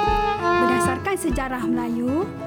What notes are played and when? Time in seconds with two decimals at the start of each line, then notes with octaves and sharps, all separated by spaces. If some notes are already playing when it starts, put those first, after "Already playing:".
Already playing: G#4
0.41 F4